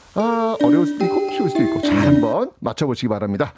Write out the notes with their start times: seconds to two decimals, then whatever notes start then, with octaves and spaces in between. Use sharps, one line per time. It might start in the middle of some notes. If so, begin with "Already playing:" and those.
0.20 A4
0.60 D4 D5
1.00 G4 G5
1.28 G4 G5
1.55 E4 E5
1.83 D4 D5
2.03 D4 D5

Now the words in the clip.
아, 어려울 수도 있고, 쉬울 수도 있고, 잘 한번 맞춰보시기 바랍니다.